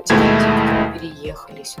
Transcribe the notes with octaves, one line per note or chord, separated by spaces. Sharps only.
D#2 B2 G#3 A3 E4 G#6